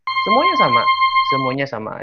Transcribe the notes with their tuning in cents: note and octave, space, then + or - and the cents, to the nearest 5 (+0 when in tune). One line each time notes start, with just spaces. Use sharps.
C6 +20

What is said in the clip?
Semuanya sama, semuanya sama.